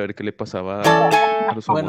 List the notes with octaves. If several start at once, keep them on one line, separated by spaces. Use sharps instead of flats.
E3 C#4 A4 D5 A5
A3 A4 G#5